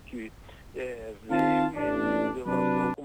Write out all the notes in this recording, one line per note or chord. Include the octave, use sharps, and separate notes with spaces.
D#3 C4 F4 F5 A5
A1 D4
C3 F#3 D4 B4 D5